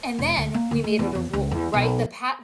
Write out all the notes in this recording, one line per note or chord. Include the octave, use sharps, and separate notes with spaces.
E1
D2
A#3
D2
A3
E2
E2
C#2
E2
B1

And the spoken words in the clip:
and then we made it a rule, right? The pat